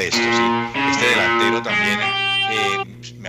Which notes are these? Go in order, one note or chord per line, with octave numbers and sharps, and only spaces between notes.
A#2
C#3
A2
A#2
G#3
G4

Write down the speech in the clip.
esto, ¿sí? Este delantero también, me